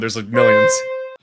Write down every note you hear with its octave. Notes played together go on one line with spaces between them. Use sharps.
C5